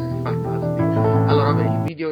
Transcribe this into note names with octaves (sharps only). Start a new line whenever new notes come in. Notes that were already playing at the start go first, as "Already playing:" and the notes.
Already playing: E1 E3 E4
E1 G4
E3 A4
E3 G4
E3 D4
A1 E4
A2
A4
A1
A1 A4
E3
A2